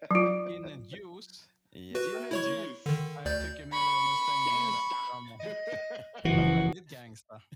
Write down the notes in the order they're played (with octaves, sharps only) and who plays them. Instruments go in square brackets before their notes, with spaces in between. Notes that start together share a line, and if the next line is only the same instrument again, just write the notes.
[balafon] F#3 F4
[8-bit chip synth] F#4 B4
E4 C#5 C#6
D3 D#3
D2 D5 G6
[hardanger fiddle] B5 C#6
[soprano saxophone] D#5
[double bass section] F#1 F3 [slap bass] E3 [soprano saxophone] F#4